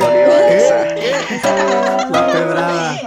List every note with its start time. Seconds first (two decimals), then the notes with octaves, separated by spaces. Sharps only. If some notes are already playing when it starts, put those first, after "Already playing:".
0.01 E3 D5 A#5
1.43 G3 C#4 E4
2.14 C#4 F4 A#4 D#5